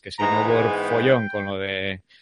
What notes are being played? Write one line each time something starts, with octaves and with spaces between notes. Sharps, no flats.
G#2 E3 G#3 B3 A#5
G#5
G5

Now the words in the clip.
que si no hubo follón con lo de